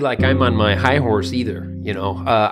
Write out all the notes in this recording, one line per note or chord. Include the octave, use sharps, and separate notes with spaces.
F#2 D#3 F#3 C4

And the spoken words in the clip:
like I'm on my high horse either. You know, uh,